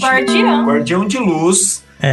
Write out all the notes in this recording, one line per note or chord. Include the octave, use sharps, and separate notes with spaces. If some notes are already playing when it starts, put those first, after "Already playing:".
G4
A#3
A#3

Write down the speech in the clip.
Guardião. Guardião de luz, É.